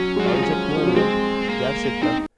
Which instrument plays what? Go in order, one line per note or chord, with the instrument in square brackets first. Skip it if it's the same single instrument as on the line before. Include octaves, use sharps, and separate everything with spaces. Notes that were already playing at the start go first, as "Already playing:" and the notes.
Already playing: [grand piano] F#3 [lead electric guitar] C#4
[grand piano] G#3
[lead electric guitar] F#4
[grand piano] F#3
[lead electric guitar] F4
[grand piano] F3
[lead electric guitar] D#4
[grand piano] F#3 [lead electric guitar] C#4
[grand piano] F3
F#3
[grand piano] G#3 [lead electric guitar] C4
[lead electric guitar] A#3
[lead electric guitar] C4 [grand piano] D#4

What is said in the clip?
Ancak ne oluyor? Gerçekten